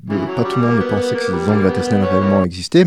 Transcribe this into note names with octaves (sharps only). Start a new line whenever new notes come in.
C#3 E3
F#3
G3
A#3
B3
B3
A#3
G3
D3 G3 A#3
B3
B3
C#4
E3 A#3 C#4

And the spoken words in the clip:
Euh, pas tout le monde pensait que ces ondes gravitationnelles réellement existaient.